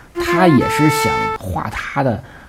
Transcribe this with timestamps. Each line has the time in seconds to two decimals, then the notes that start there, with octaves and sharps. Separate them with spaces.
0.15 F4
0.26 F4
0.37 E4
0.47 F4
0.59 A4